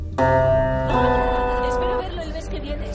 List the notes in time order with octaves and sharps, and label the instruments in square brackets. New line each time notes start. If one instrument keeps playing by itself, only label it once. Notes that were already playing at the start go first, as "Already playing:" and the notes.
[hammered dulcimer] C3
B3 C5 A5